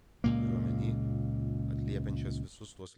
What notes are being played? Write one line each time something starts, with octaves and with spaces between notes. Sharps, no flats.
C#2 A#2 A#3